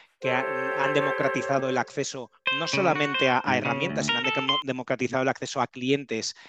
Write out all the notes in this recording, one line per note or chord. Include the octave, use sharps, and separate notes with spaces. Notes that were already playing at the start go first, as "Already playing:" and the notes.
G4 A4 C5 C#5
C5
C#3
F#4
C5
G#2
C#3
D2
A#4
A4
C6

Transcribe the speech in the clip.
que han, democratizado el acceso no solamente a, herramientas, sino han democratizado el acceso a clientes